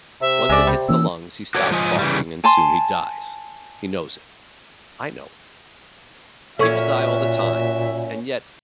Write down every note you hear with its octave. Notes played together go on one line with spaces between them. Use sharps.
C3 E5
C#2 G#3 D5
G3
E3 A#3 C#4 E6
F#4 A4 C#5 D5
G#2 F3 F4 D#5 G#5
C#3 E3 G3
G#5 A5 C6
A#2 A#3 C#4 F#4 A4 E5 C#6 G#6